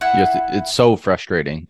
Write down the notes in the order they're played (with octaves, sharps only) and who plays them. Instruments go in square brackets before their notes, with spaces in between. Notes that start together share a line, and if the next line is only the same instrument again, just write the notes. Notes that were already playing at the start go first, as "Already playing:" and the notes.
[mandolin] E4 F#5